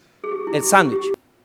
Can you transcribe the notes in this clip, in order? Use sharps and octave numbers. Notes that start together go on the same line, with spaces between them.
G#4
G4
E4
G4
G4
G4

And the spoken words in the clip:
el sándwich,